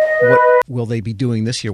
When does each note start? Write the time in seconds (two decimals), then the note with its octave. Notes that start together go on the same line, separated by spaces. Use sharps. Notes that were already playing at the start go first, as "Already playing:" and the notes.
Already playing: D#5
0.20 B4